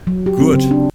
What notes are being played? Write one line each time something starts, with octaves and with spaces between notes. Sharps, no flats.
F#3
G4
C4
C#3
D4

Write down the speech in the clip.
gut.